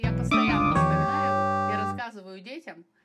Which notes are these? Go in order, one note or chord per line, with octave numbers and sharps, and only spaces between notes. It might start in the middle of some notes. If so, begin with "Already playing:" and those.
B1 E3
A3 D4 E5 D6 D#6
G1 C#2 D4 F4
E2 D#3 F3 G4 C#5
G2